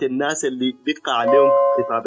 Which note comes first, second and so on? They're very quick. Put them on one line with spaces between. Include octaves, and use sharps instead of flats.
F5 C#5 C6